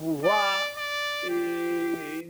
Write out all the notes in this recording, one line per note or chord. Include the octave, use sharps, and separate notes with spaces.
D5
D5
G4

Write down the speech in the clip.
pouvoir, il